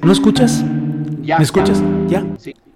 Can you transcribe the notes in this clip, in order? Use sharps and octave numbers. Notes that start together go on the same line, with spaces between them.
C#4
D3 D#3 A#3
E2 G3 D4 G4